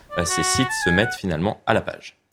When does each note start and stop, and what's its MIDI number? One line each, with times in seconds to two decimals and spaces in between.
0.11 0.27 74
0.28 0.64 66
0.69 0.79 81
0.82 0.97 80
1.01 1.13 78